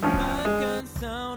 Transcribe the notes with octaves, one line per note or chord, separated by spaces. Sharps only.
D2 F3 C#4
G#3